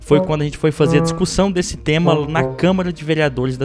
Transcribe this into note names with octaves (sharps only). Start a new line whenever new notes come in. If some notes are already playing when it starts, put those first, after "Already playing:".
F#3
E3
D3
C3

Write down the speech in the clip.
foi quando a gente foi fazer a discussão desse tema na Câmara de Vereadores da